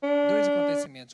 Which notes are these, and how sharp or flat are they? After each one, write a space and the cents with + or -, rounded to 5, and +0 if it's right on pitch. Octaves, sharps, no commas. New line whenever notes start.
D4 -25